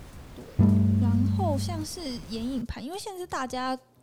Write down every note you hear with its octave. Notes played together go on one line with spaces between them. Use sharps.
G2 G3 A3